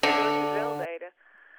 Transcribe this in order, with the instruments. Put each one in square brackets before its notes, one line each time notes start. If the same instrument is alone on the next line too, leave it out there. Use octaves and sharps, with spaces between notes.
[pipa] D3